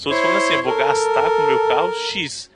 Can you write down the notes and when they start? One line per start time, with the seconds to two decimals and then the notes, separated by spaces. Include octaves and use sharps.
0.10 E4 C5 C#5
0.67 A4 A#4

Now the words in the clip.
todos, falando assim, eu vou gastar com o meu carro X.